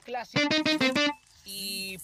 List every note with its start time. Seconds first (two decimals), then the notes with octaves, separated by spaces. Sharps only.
0.37 D4
0.51 D#4
0.66 D#4
0.81 C4
0.96 D4